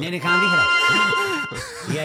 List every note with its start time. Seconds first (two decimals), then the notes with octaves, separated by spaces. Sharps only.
0.23 C6 F6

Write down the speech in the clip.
nenechám vyhrať. Ja